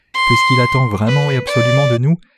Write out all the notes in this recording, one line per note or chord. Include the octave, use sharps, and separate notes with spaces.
C6
B4
D5